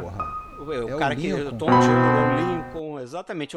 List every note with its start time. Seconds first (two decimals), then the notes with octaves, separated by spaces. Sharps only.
0.20 D#6
1.68 B2 C4 B5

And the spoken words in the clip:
Porra O, é, o é cara o Lincoln, que. O Tom Joe é o Lincoln, exatamente.